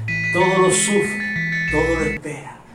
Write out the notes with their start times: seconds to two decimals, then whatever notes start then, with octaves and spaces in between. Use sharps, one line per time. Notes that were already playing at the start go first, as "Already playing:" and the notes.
Already playing: A2
0.08 E3 B6 D#7
0.24 B6 D#7
0.40 E3 A6 C#7
0.72 G#3
1.05 G#3 B6
1.20 A6
1.36 E3 B6
1.52 A6 C#7
1.68 B1 C#7 E7
2.00 G#3